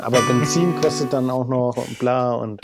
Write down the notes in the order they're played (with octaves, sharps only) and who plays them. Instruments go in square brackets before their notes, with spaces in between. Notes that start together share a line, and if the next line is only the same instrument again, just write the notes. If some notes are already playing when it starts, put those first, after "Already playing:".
[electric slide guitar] D3 B3 [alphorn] F#4 [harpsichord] B4 D5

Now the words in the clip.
Aber Benzin kostet dann auch noch und bla und.